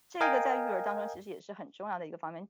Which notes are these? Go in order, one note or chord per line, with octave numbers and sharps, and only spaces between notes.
A#4 D#5 F5 G5 G#5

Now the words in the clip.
这个在育儿当中其实也是很重要的一个方面。